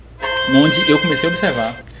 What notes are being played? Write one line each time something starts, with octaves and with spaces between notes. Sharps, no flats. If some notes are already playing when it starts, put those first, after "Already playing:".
C5 C6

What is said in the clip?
onde eu comecei a observar.